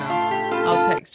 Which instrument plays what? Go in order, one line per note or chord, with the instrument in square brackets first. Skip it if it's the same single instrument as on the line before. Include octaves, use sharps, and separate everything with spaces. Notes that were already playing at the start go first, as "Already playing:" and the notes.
Already playing: [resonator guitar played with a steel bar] A2 A3 D4
F4
G4
F4 A4
F4 A4